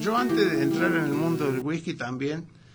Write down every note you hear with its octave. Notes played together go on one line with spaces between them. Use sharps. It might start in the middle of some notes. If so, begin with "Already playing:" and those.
Already playing: A3
F#4
E3 G4
G3 B3
B2